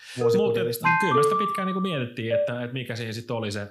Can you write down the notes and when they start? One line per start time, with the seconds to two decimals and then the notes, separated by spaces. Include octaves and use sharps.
0.21 A#4
0.84 A5 C6 G6 C7 D#7
1.11 A4 D6
1.31 D6
2.31 D5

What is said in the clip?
vuosibudjetista. Mutta kyllä me sitä pitkään niin kuin mietittiin, että, että mikä siinä sitten oli se,